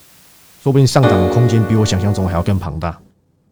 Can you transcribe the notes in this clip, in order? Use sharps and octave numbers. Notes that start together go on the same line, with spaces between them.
B1 A#2 G#3 D4 F#4